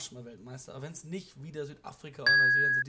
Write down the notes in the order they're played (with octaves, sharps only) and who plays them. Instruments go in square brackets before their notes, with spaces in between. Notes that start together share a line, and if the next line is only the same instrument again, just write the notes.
[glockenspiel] G#6